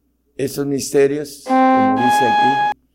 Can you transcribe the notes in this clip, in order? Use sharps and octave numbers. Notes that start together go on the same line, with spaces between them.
C4
G#5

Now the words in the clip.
esos misterios, como dice aquí,